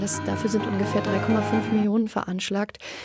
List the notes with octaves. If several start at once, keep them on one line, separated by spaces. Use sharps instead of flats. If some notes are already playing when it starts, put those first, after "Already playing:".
Already playing: G2 D#3 D#4
G2
D#3
G#2 G4
G#4
D#3
C5
G#2 D#5
F5
D#3 G5
G#5
A#2 G5
G5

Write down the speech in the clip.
Das, dafür sind ungefähr 3,5 Millionen veranschlagt.